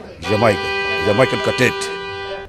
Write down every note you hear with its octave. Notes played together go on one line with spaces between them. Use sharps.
G4 B4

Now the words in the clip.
Jamaica, Jamaica do Catete.